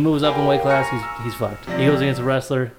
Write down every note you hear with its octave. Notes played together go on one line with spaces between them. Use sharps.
G4 A#4 F5 G5 G#5 B5
G#5 A#5 C#6 F6 A#6 C#7
E6
C3 F3 D5 A#6
E6